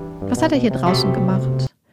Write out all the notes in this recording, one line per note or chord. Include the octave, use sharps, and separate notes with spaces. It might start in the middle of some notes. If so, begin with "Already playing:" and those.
Already playing: E3 G3 D4
G2
B2
B2
C3
B2 A3 C4 G4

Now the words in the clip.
Was hat er hier draußen gemacht?